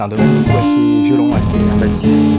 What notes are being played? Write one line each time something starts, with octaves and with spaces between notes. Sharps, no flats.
D3 A3 A#3 C#4 F#4 G#4
A1 D2 A2 F4 D5 F5
D4
E1 A#1 E2 G#2
G#3
F#2 D3 A3